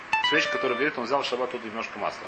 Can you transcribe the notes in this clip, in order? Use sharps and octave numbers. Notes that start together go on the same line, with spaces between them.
A5
B5
D5
D5